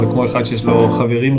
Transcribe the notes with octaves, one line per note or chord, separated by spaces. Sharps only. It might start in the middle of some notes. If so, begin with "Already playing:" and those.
Already playing: D3 F3 B3 F4 C5
F2 D3 F3 B3 D4